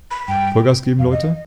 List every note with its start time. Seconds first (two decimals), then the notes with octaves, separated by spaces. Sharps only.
0.11 B5
0.28 G2 G5
0.99 F2 F5
1.12 D#5